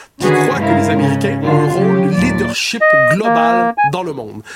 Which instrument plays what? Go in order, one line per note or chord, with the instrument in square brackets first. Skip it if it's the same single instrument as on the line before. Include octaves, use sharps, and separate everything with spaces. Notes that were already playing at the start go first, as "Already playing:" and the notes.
[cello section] D3 D#3 C#4 F#4 G#4 B4
G2 C#3 G#3 E4 A#4 F5
G#2 C#3 C#4
D3 F4 F#4
C#3 F#3 G4
D#2 A#2 D5
[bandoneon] D#5
A#3
G#5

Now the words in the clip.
qui croit que les Américains ont un rôle de leadership global dans le monde.